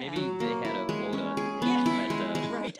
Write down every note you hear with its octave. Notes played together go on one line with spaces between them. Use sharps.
F#3
A#3
E4
G#3
C#4
G#4
B3
E4
G#3
G#3